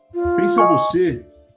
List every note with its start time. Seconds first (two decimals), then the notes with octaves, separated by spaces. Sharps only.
0.14 F4
0.58 D#5 G#5 C#6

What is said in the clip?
pensa você